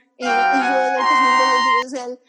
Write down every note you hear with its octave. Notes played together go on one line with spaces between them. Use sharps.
G3 C4 D#4 F#4 F5 G5
F#5 G#5
C4 D#4 F#4 A#5 C6